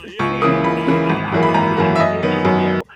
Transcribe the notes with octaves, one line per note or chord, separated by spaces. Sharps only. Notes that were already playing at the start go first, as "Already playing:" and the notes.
C#2 C#6
C#3 E3 A#3 D#6
C#2 B5
C#3 E3 A#3
G#1
F#2 E3 A#3
B5
G#1 A#5
F#2 E3 A#3
E5
F#2 D#5
D#3 F#3 B3
F#2